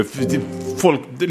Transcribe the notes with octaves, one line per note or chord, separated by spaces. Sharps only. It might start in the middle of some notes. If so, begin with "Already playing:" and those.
G2 F3 C4 G4 C5
G4